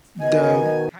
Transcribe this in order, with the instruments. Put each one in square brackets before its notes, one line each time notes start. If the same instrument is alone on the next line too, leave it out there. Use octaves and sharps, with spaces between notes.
[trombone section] B2 D#3 [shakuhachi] D#5 [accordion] G#5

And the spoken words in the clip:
the